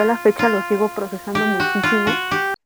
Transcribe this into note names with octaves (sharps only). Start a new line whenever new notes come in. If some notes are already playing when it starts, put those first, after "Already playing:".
Already playing: F4
F4
G4
F#4
F4
F#4
G4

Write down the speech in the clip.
a la fecha lo sigo procesando muchísimo